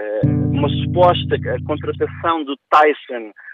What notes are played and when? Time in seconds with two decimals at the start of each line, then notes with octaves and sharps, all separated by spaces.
0.23 F#2 B2 D3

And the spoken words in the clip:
uma suposta contratação do Tyson